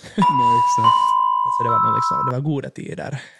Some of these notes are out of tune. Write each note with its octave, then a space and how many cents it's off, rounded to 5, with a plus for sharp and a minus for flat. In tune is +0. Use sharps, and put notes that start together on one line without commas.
B5 -10
C6 -15
E6 +0